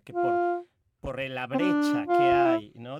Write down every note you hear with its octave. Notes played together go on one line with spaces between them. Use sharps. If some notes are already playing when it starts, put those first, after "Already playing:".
F4
C4
D4
F4
E4